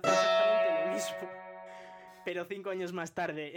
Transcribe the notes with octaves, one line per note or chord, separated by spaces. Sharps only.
F#3 E5